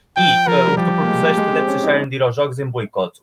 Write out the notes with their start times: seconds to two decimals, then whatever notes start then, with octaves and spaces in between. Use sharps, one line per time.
0.16 F3 G5
0.47 F3 A#4
0.67 G3
0.77 F3 G4
1.02 A#3
1.08 G#3
1.38 G#3
1.53 C4
1.68 C#4
1.83 D#4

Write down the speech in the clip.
E uh, o que tu propuseste, adeptos deixarem de ir aos jogos em boicote.